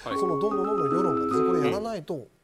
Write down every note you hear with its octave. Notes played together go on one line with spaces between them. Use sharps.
C#4 G#4 C#6
C#4 G#4 D#6
E6
D#6
C4 E4 G#4 E6
E6
E6
C4 F#4 A4 D#6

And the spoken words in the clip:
そのどんどんどんどん世論がですねこれやらないと、